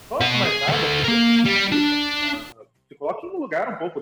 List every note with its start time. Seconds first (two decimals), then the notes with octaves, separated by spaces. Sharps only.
0.21 B2 F#5
0.44 G#4
0.68 D2 A4
1.04 A#3 A#4
1.46 G3
1.72 D4